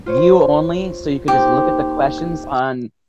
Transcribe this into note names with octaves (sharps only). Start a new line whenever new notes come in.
F4 C5 C#5
A#3 C4 D#4 G4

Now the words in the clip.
view only so you could just look at the questions on